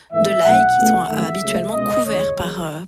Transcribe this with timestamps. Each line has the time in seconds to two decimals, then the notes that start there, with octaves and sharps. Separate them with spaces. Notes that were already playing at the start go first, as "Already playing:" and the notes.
0.13 G#1 G#2 E3 A3 E5
0.44 B1 B2 A3 F#5
0.76 C#2 B2 A3
1.08 G#1 F#2 D#3 A3 E5
1.41 C#2 C#3 F#3 A3
1.72 C#2 B2 G#3 D#5
2.05 D#2 C#3 E3 G#3 C#5
2.37 F#1 F#2 C#3 F#3